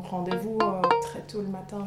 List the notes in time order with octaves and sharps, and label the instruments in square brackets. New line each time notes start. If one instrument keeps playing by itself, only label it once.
[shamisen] A#3
F4
C5
A#4